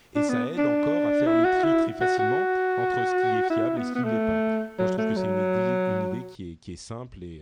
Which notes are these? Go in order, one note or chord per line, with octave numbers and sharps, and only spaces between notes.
D4
B3
D4
E4
F#4
E4
F#4
F#4
E4
B3
B3
A3
F#3
A3
F#3